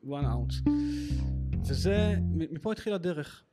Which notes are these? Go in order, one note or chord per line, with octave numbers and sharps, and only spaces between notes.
C2
D4
C2
F1
F2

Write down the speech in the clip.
1 אאונס. וזה, מפה התחילה הדרך.